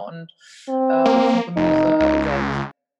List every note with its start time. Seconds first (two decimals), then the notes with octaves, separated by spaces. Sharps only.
0.69 C4
1.06 A#3
1.57 F1 D#4
2.00 C#2